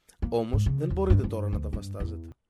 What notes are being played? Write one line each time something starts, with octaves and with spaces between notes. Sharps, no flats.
A#3
G#2
C#3
D#2
G2
G2
D2
G2
E2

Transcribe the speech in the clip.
Όμως δεν μπορείτε τώρα να τα βαστάζετε.